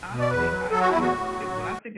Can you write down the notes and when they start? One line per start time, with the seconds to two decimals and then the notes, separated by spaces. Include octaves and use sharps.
0.10 B2
0.19 D5
0.30 E2 B4
0.51 F#3
0.70 F#3 A4
0.80 F#4
0.90 E2 E4
1.01 F#4
1.12 A2
1.31 F#3
1.51 A2